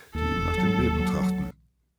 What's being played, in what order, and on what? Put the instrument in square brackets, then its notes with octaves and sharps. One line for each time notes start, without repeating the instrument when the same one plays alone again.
[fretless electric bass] D#2 [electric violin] A4
[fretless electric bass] E1
F#3
D#2
F#3
F#3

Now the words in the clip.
die ihm nach dem Leben trachten.